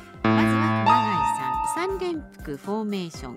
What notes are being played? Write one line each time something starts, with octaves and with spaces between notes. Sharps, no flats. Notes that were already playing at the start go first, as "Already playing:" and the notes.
A2
A5 A#5 D#6